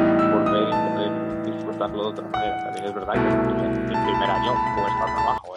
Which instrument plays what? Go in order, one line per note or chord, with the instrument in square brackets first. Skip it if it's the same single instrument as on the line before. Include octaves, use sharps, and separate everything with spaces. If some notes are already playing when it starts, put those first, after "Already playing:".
Already playing: [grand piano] A2 E3 G3 B3 D#4
E6
D#6
A5
F#5
C2 B2 A3 E4
A5
B5
A5
B5
A5
B5
A5
B5
A5
B5
A5
B5
A5